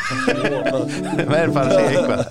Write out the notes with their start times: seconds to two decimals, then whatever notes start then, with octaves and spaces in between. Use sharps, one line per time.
0.10 C4
0.28 D3 D5
0.44 D3
0.61 C4 E5
0.79 D3
0.96 F#3
1.13 D3
1.30 F#3
1.47 D3
1.64 B3 E5
1.81 D4
1.98 B3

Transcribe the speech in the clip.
Við erum bara að segja eitthvað.